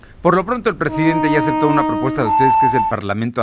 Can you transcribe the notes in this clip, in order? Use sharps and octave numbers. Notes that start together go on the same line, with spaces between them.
D#4
A5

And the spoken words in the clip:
Por lo pronto el presidente ya aceptó una propuesta de ustedes que es el Parlamento